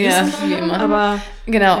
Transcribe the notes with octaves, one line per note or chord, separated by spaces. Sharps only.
D4
D4
E4
E4
D4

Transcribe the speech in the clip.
Ja, wie immer. Aber Genau.